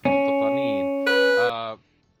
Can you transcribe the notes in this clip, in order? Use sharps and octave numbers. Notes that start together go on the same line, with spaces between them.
C#4
B4